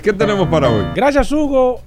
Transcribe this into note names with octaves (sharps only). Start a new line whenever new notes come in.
C#3 D5
E2
C#3 D5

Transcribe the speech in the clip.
¿Qué tenemos para hoy? Gracias, Hugo.